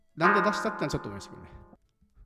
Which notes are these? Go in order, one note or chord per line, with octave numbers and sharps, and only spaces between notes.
F3 G3 G#3 D#4